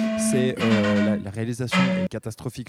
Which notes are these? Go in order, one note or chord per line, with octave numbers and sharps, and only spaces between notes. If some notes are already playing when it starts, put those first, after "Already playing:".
Already playing: A3
A3
G#3
G#3
G#3
F#3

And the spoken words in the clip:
C'est euh, la, la réalisation est catastrophique.